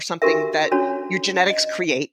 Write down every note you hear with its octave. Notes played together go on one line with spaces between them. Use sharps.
D4 F#4 G4 A4 A#4 E5
C#4 D4 F#4 A4 C#5
D#5